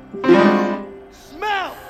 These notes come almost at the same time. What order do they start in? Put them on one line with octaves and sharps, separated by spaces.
C4 F3 G3 G#3 D4